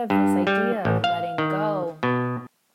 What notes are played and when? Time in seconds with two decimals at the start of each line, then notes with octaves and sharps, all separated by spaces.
0.10 G2
0.47 G3
0.85 A1
1.04 F5
1.38 D#3
2.03 B2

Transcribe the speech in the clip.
of this idea of letting go,